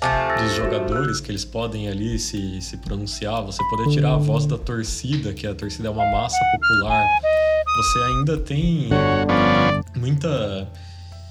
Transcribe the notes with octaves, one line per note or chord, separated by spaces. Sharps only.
C3 F3 A3 E5 G#5 A5
E6 A6 A#6
F#4
E6 F#6
B5
D3
F5
F#5
F6
G#5
D#5
D#6
G1 D3 F#4 C#5
F3 B3 C#4 D5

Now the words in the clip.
dos jogadores, que eles podem ali se, se pronunciar, você poder tirar a voz da torcida, que a torcida é uma massa popular. Você ainda tem muita